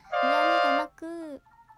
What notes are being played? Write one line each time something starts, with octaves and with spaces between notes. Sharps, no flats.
C5 D5 D#5 F5